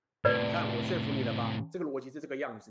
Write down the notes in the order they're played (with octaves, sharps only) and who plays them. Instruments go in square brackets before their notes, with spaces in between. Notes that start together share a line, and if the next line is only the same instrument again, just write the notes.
[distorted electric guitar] A2 C3 [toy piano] B4 D5